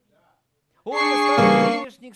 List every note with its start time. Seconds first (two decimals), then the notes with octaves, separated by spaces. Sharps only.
0.94 D4 G#4 C#6 C7
1.38 C#3 E3 G3 A#3